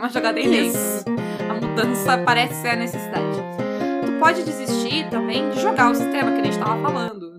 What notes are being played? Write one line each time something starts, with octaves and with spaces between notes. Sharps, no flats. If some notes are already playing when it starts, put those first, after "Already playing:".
C4 D#4
A#3 C#4
G#3 C4
A#3
F3 G#3
F3 G#3
D#3 G3
D#3 G3
F3
D#3
D#3
F3
F3 G#3
D#3 G3
F3
G#3 C4
C#4 F4
A#3 C#4
G#3 C4
G#3 C4
G3 A#3
F3 G#3
G3 A#3
G#3 C4
G#3 C4
A#3 C#4
C#4 F4
C#4 F4
F3 G#3
D#3 G3
F3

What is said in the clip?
mais jogar D&D, então a mudança parece ser a necessidade. Tu pode desistir também de jogar o sistema que a gente tava falando.